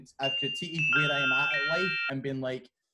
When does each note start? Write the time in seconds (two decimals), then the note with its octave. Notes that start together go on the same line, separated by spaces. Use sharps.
0.23 F7
0.79 E7
0.93 F6 G6
1.51 A#6 D7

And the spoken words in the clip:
I've critiqued where I am at in life, and been like,